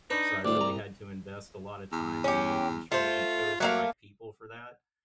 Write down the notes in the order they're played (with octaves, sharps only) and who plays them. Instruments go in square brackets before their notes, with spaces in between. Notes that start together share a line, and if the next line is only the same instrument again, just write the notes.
[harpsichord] D4 B4 [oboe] D#4
[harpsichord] D2 A2 [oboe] D5
[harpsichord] C2 A#5
[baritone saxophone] E2
[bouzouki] C#4 G4
[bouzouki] A3 C5 [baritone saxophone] F4
[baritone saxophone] F#3 [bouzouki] A3 A#3 F5